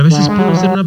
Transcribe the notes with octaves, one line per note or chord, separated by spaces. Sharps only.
D3
G#3
F#3
E3
F#3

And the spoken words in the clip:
a veces pudo ser una